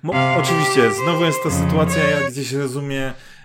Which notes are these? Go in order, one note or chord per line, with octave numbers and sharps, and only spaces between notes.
C3 F5
G4
C5
F2 C#3
C#5